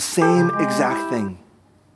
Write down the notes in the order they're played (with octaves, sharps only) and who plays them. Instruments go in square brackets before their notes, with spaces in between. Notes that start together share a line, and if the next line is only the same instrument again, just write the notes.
[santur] G4 [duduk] A4
[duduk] C#3
G#3
E4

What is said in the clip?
same exact thing